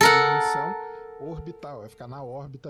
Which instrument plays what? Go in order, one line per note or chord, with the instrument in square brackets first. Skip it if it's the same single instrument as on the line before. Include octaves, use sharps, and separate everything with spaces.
[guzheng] A4 A#4 F#5